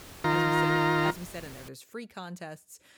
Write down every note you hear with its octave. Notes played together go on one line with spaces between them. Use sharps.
D#3 F4 A#5